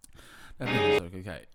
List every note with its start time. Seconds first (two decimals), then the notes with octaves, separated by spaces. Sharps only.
0.63 C#3 G3 D#4 G#4